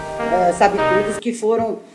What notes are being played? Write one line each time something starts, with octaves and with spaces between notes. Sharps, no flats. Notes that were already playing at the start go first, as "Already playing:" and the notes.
Already playing: D#3 A3 D#4 G4
A#3
C3 D#3 G3 A#3 D#4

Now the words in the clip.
uh, Sabe Tudos que foram,